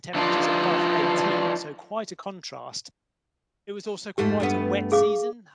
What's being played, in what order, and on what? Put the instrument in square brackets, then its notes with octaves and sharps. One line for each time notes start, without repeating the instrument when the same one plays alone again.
[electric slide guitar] E3 F3 D4 D#4 F4
[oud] F2 G#2 A3 [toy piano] G4
[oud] G2 A3 B3
[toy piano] G#4 F5 D6